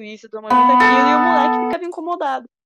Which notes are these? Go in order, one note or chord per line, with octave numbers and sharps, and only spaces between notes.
B3
A4